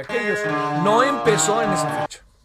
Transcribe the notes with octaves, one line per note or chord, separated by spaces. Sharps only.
G#3
D#3
D3
A#2
D#3
D3
A#2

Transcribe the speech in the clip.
aquellos, no empezó en esa fecha.